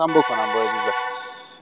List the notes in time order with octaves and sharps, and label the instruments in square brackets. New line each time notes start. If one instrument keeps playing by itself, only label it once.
[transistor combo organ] B4 F#5 A5 C#6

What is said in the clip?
هم بکنم با اجازت.